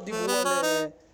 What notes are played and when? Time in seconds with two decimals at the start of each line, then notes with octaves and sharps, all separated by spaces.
0.09 A3
0.27 B3
0.45 C#4
0.63 D#4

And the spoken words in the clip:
דיברו על, אה,